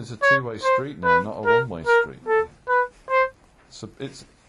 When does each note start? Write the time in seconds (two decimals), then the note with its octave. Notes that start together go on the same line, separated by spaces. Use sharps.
0.22 C#5
0.63 C5
1.04 B4
1.45 A#4
1.87 A#4
2.28 A4
2.69 B4
3.10 C5